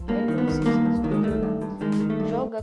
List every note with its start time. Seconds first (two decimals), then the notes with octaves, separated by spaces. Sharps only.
0.08 G2 A#3
0.28 D#3
0.38 B3
0.48 D#3
0.66 G2 A#3
0.85 G2
1.04 D#3
1.11 G#3
1.23 D#3 A3
1.43 G2
1.61 G2
1.81 D#3 G#3
2.00 D#3
2.10 A3
2.20 G2